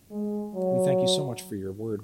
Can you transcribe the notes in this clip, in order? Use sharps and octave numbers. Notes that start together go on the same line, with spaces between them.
G#3
F#3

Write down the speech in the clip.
we thank you so much for your word.